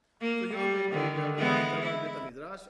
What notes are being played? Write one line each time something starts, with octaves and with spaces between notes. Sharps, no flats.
A#3
G3
D3 D#3
E3 G#3 B3
E4